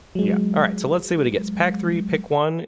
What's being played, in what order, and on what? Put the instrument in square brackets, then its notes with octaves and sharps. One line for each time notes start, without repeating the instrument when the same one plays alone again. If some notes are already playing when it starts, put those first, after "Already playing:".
[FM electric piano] F#3 G#3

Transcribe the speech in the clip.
Yeah. All right. So let's see what he gets. Pack three, pick one.